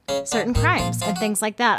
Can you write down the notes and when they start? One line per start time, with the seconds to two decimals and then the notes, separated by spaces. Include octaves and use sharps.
0.09 C#3 C#4
0.32 D3 D4
0.55 A2 D#3 D#4
0.79 A#2 F3 F4
1.02 F3 F4
1.16 F#4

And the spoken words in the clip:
certain crimes and things like that.